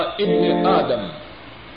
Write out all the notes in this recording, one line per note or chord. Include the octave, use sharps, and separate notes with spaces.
F3 A3 D4 A4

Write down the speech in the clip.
ابن آدم.